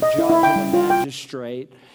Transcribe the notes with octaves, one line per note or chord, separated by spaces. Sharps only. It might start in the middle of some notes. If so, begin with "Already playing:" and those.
D#5
E4
E4
G5
G3
F4
G5